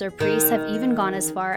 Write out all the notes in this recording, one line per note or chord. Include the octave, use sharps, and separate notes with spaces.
D#3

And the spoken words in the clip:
or priests have even gone as far